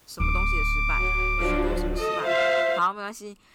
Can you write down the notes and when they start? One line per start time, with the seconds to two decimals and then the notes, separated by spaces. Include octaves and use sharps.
0.20 D1 D6
0.99 F#3
1.38 F3 F#3 D4
1.96 A4 D#5
2.25 F4 C5 E5 F5